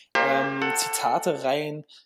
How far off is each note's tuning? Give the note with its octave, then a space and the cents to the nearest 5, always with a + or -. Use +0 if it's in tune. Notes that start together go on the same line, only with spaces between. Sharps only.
A#3 +0 G4 +35 C5 +30
A4 +15 F#5 +0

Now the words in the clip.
ähm, Zitate rein